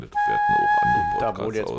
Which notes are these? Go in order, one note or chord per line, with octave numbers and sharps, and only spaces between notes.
G#5